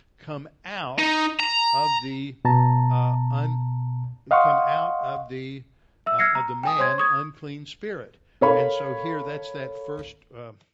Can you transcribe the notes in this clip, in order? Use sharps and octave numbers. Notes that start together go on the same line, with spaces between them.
D#4
A#5
B2 A5 A#5
D#5 F5 F#5 C6 C#6
E5 E6
E6 F6 G#6 A#6 C7 C#7
A#5
G5 G#5 D#6
C5 C#5 C6 G#6
C#6 D#6 G#6
A4 A#4 C#5 F5 B5